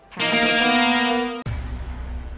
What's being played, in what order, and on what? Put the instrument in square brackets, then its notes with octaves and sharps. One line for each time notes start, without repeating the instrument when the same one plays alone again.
[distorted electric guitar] A#3 [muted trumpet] D#4
[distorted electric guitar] A#3
A#3
[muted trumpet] B3